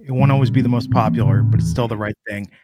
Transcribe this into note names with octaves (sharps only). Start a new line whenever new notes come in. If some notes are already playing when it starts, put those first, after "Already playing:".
A#2 C#3 G3
C4
A#2 F#3
E3 A#3
A2 C#3
D#2 E3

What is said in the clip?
It won't always be the most popular, but it's still the right thing.